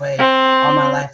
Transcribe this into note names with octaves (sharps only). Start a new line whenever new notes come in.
C4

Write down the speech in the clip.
way all my life,